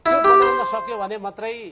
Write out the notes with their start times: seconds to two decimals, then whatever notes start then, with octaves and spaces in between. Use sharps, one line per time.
0.06 E4
0.24 G4
0.42 C5